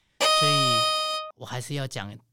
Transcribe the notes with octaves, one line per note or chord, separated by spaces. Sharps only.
D#5